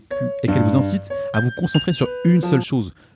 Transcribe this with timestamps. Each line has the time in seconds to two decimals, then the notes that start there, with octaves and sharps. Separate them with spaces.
0.11 C#5
0.48 G2
1.10 C#5
1.34 G6
1.74 F7
2.04 B4
2.43 F3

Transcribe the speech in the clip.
que- est qu'elle vous incite à vous concentrer sur une seule chose,